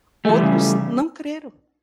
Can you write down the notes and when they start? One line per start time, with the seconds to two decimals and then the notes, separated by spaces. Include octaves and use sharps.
0.25 A3
0.29 F3
0.34 E3
0.38 G3
0.42 C#3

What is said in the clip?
Outros não creram,